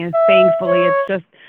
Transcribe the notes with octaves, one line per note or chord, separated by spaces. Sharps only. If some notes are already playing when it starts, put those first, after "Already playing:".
E5
C#5